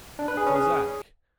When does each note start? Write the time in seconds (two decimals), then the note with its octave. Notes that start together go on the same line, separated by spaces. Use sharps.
0.19 D4
0.28 B4
0.37 G#4
0.46 C#4
0.56 G#4